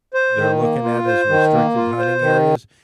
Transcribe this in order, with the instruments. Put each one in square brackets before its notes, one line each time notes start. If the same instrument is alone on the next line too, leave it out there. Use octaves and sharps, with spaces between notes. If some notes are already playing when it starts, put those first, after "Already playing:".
[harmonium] C5
D#3
A#3
F4
C5
D#3
A#3
F4
C5
D#3